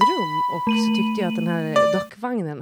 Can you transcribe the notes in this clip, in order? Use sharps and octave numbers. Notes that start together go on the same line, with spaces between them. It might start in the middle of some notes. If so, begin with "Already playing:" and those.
B5
A3 D#7 F#7
D5